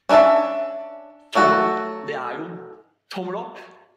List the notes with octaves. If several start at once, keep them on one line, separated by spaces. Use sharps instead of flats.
C#4 D4 C#5 E5 A5
F#3 A3 F#4 A4